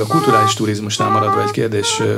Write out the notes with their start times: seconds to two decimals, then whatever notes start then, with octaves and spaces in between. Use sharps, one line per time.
0.10 G4
0.20 G#4
0.29 G4
0.99 F#4
1.09 G4
1.26 G4
1.33 G#4
1.82 A#4
1.90 A4
1.99 A#4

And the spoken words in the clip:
a kulturális turizmusnál maradva egy kérdés